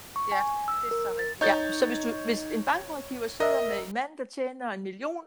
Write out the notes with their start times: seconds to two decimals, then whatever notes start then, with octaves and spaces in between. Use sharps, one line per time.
0.16 C#6
0.32 G#5
0.68 E6
0.91 A#4
1.19 A6
1.41 D#4 C#5 G6 A6
3.40 A#4 D#5 E5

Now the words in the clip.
Ja, det er så rigtigt. Ja, så hvis, du, hvis en bankrådgiver sidder med en mand, der tjener en million,